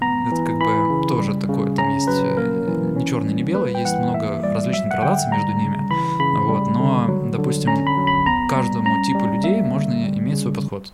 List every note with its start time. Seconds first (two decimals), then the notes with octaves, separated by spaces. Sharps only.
0.02 B3 A#5
0.32 E3
0.61 E3 B5
0.90 C#3
1.20 G3
1.49 C#3
1.78 C#4 A#5
2.07 F#3 B4
2.37 A#3 A#4
2.67 E3
2.96 C#4
3.26 G3
3.55 A#3 B4
3.75 G5
3.85 E3 F#5
4.14 A#3 E5
4.43 G3 D5
4.72 F#3 E5
4.91 F#5
5.02 D3 G5
5.31 G3 A#5
5.61 C#3
5.91 E3 B5
6.20 C#3 B5
6.49 G3
6.79 D3
7.08 F#3
7.38 D3
7.67 C#4 A#5
7.87 B5
7.97 F#3
8.07 B5
8.26 B3 A#5
8.55 G3
8.85 C#4 A#5
9.15 G3
9.44 A#3 E5
9.73 D3
10.03 G3
10.32 C#3